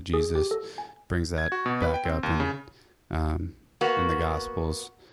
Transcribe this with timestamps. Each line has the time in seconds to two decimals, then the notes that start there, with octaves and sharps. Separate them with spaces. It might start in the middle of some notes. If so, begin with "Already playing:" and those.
0.14 G#4
0.35 G4
0.51 A4
0.78 G#5
1.38 G#6
1.52 F#4
1.66 B2
1.82 B4
1.94 G5
2.05 C4
2.23 D#2
2.40 C#3
3.81 A#3 B3 F#4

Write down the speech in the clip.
Jesus brings that back up in um, in the Gospels